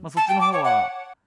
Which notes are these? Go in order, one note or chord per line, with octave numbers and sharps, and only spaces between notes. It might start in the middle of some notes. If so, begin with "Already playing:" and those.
A5
G5
D6
C#5
F#5